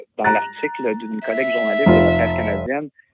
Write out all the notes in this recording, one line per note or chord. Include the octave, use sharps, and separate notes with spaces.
A#5 F#6 A6
E5
F1 F4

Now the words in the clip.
dans l'article d'une collègue journaliste de la presse canadienne.